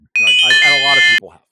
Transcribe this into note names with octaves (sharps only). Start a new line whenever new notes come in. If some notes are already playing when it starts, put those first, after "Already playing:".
D#7
F#7
G7
A6
C7